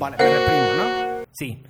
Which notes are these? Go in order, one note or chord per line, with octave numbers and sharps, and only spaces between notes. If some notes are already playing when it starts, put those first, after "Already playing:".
A#3 F#4 A#4 C5 F#5